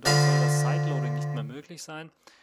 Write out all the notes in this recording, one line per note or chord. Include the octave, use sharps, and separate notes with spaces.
D3 F3 C5 F5 B5